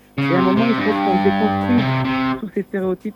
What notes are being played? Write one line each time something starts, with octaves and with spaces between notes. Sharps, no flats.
C#3
C3
C3
G2
C3
C3